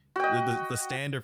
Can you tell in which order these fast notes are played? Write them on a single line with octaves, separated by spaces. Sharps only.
F#4 G5 D#5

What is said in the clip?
the, the, the standard